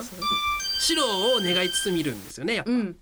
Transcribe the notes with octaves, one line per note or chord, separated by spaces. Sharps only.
D6
G6